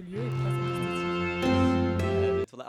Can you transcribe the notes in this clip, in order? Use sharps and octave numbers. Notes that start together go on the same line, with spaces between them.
C2 F4 A4 C5
F2
F#2 G#3 A3 C4 C6
G4 E5